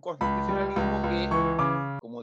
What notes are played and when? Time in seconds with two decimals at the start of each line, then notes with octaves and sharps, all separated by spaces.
0.21 C#2 B5
0.49 G3
0.76 C#2
1.04 C#2
1.31 E3 C#6
1.59 C#3 D6